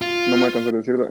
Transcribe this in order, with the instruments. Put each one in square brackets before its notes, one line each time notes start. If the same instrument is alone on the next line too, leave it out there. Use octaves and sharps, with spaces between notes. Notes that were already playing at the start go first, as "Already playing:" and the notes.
[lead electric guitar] F4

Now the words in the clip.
No me voy a cansar de decirlo.